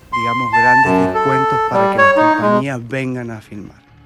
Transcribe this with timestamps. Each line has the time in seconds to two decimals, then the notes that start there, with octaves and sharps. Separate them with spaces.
0.13 C6
0.53 A5
0.83 F#2
1.14 A4
1.73 G3
1.98 C#5
2.17 D#4
2.42 G#3